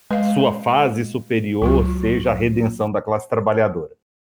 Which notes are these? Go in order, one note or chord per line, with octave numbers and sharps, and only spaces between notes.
G#3 B4 F5
C#2 F#3 F4 F#4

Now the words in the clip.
sua fase superior seja a redenção da classe trabalhadora.